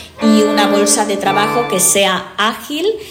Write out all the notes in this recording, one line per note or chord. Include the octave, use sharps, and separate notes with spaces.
A3 D4 C5
D3 E3 A5 D6